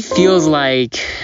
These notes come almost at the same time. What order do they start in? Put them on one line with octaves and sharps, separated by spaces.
C5 D#4 F4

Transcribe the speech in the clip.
feels like